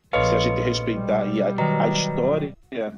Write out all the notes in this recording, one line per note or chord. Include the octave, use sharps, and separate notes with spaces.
A#1 A4 B4 C#5 D#5 F5 C6
B2 G3
D#3 F#3 B4 D#5 A#5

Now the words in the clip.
se a gente respeitar a, a história,